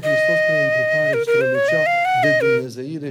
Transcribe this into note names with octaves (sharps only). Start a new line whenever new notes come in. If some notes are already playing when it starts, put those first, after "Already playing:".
D#5
A#4
A#4
C5
C#5
D#5
F5
F#5
D#5
A#4